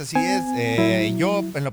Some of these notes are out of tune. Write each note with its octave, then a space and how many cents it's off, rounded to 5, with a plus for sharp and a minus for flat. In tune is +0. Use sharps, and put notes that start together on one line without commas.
C4 -35 G#5 +0
F#3 +0 E4 +0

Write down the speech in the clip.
así es. Eh, yo, en lo